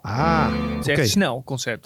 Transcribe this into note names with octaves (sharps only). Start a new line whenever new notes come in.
D2 F3 A3 B3 D6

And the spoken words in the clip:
Ah, Het is echt snel concept.